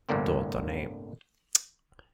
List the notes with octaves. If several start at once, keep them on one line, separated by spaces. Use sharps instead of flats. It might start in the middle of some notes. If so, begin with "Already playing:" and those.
G1 C2 A2 D3 A#3 C4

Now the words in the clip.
tuota, niin,